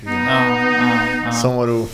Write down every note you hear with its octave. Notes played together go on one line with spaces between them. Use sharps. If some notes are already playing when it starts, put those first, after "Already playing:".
B3 D#4